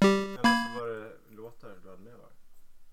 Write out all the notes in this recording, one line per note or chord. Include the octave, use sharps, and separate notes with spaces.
G3 G4
A#3 B5 G#6